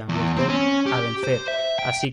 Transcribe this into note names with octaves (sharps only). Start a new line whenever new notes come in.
E2
C4
C#4
G4
C5
E5
G5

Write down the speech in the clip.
ha vuelto a vencer. Así